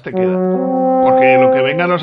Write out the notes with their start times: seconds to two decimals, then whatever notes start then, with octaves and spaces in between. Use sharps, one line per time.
0.13 F#3
0.56 C4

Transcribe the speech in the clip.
te quedan porque lo que vengan los